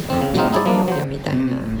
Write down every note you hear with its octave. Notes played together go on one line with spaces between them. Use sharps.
F2 C4
C#3
F#3 G#3 C4 D#4 F4
D#4 E4 G#4 D5
F3 A#3 D4
F#3 C5